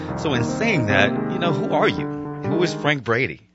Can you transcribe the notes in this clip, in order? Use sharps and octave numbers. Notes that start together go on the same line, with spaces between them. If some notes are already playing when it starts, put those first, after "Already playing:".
Already playing: F2 D#3
C2
D#3 A#3
C4
D#3 D#4
D#4
C3 C4
A#3
C4
D#3 G#3
D3 G3
D3
D3
D3
G3
D#3 G#3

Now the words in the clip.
So in saying that, you know, who are you? Who is Frank Brady?